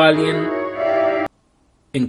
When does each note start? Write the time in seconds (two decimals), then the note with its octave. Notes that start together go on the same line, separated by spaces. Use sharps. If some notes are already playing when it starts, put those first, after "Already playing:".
0.11 D#4 E4 F#4 G#4 A#4
0.43 C#5
0.77 D#4 E4 G4 D5 E5 F5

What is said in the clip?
a alguien en